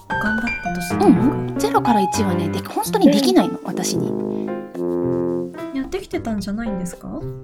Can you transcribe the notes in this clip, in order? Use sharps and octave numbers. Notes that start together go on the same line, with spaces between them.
G6
F#6
D7
G#2
B2
C#4
G#5
G2
G#1
F2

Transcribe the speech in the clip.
頑張った年というか、うん、0から1はねで本当にできないの、私に。やってきてたんじゃないんですか？